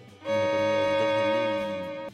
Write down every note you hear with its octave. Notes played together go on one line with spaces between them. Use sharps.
D#4 C#5